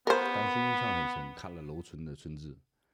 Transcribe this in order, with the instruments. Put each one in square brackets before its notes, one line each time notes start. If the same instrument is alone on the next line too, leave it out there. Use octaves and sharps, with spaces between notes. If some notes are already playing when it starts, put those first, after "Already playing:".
[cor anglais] B3 [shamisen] A#4 C5